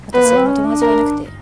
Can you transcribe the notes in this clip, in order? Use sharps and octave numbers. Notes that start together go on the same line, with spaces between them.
B3 B4
A#3
C4
C#4
D4
A#4